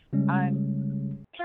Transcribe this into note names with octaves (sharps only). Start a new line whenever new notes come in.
C#3 G3 G#3 C#4